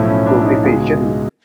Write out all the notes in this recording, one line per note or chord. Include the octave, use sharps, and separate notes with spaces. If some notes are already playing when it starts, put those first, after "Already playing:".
Already playing: B1 A2 F3 A3 E4
C#4
D4
E4
D#4
C#2 B2 G#3